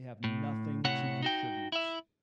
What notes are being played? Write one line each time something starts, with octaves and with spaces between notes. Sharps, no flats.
A2
A2 C3 E4 C#5 F#5
D#4 F#4 G5
E4 E5